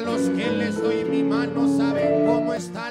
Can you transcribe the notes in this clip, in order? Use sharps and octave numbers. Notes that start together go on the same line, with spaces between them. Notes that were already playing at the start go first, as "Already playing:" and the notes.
F#2 B4
G#2 B4
A2 A4
C#3
C#3
D5
D3 E5
E5